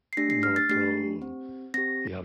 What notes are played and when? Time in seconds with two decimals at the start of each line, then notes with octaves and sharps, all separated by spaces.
0.13 C7
0.17 A3 D4 G4 A#6
0.30 C7
0.43 F6
0.56 A6
0.69 A3 D4 G4 C7
1.22 C4 G4
1.74 C4 G4 A#6